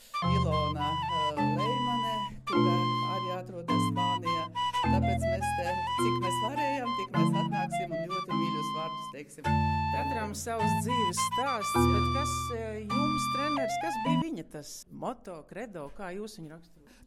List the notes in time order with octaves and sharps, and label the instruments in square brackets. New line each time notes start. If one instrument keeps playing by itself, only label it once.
[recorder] D6
[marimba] E2 C3 F3 [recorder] C6
[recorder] C6
B5
A5
B5
[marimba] C3 G#3 D4 [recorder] A5
[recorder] C6
B5
D6
[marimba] B2 A3 D4 F4 [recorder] C6
[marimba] A2 F3 B3 D4 [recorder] C6
[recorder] B5
C6
B5
B5
[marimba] E2 B2 A3 C4 [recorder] A5
[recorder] F5
E5
G#5
G#5
A5
B5
[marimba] B2 B3 F4 [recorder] C6
[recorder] C6
B5
A5
C6
[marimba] D3 F3 A3 E4 [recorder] C6
[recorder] B5
G#5
F5
E5
D6
[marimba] D3 G#3 C4 E4 [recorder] C6
[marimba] F2 D3 A3 [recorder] A5
[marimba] G#2 E3 A3 [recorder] A5
[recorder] B5
C6
B5
D6
D6
[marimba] E2 B2 B3 F4
[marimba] C3 G#3 B3 [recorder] D6
[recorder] E5
F5
G#5
A5
[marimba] E3 B3 [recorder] B5